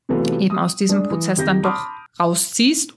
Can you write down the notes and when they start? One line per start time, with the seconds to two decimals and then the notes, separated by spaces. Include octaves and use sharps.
0.09 C3 E3 F#3 A3 B3 F4
0.50 D#6
0.89 G#3 D4
1.11 E3
1.37 F2 D#3 G4 G6 A#6
1.63 A5 B5 C6 D6 D#6 F6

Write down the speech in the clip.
eben aus diesem Prozess dann doch rausziehst.